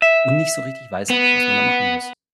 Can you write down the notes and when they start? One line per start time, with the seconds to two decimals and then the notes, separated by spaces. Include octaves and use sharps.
0.02 E5
1.10 B3